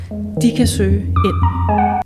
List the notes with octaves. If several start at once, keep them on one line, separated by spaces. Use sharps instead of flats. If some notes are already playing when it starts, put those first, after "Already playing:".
Already playing: F2
G#3
D#3
F2
F2
F2 D6
F2 A#5
G#3 G#5
F#5